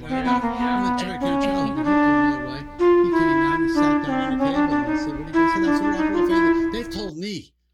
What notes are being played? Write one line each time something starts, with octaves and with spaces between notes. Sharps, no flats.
C4
B3
A#3
B3
C#4
D#4
D4
F4
E4
D4
C#4
C4
C#4
D4
D4
D#4
E4
D4
D4
D#4
F4
E4